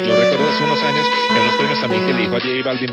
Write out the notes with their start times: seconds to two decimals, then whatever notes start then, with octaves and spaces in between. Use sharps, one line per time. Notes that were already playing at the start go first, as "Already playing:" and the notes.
Already playing: F#3
0.08 D5
0.39 A3 B4
1.29 A3
1.60 A3
1.90 F#3